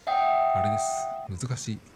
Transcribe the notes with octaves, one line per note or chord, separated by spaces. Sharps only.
E5 F#5 G5 D#6